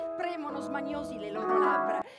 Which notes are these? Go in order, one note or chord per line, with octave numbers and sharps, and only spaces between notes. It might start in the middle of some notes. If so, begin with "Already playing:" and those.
Already playing: E4 G#4
G#2 E3
F#4
G#4
D4 F#4
C#4 E4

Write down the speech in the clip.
premono smaniosi le loro labbra,